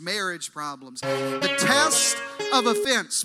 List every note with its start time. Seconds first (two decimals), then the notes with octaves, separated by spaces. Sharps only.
1.03 C3
1.42 C#4
1.70 A2
1.92 A#3
2.39 G#4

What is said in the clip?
marriage problems? The test of offense